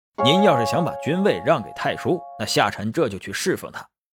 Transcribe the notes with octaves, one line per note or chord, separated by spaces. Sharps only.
C#5 F5 G#5 C#6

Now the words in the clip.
您要是想把君位让给太叔，那下臣这就去侍奉他；